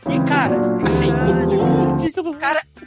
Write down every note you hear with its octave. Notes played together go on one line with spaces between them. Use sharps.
C#3 E3 G#3 C4
A#2 F#3 A#3 D4
D2 C3 E3 G#3
E2 C3 F3 G#3
D#2 D3 F3 A3 C4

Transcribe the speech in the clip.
E, cara, assim, cara,